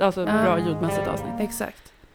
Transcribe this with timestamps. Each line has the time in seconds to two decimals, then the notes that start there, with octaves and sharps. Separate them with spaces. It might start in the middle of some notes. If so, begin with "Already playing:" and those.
0.22 G#2 D#3 G#3
0.86 G3
1.17 A#3